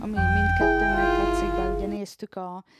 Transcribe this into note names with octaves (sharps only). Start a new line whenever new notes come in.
G1 F2 G5
E4 G#4
F4